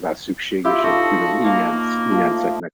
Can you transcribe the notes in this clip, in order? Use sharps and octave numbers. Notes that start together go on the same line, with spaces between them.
E4 F4 G4 E5
F3 D#4 F#4 A4
A#3 F5 A#5
F3 A3